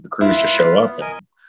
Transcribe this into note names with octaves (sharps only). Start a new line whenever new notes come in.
E4 F4 B4 F5
B3
A#4 D#5 G#5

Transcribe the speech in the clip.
The crews just show up and